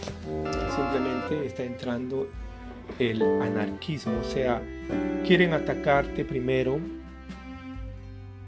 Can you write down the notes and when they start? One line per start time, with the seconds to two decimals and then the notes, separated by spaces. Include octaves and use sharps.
0.19 D#2
0.45 D4 F5 E6
0.68 C#4 F4
0.96 D#4
1.21 F#2 B4
3.21 G2 A4
4.06 A3 B3 D5
4.89 F#3 G3 D4